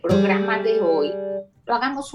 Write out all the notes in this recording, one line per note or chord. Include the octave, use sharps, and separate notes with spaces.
G3 G#4 D5